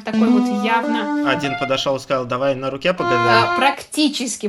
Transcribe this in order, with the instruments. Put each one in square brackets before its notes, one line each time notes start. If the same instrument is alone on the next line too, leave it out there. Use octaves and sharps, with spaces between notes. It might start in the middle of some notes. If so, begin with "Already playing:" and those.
[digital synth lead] A3
B3
D4
F5
[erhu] F4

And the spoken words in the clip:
такой вот явно... Один подошел и сказал, давай на руке погадаем. Э, практически,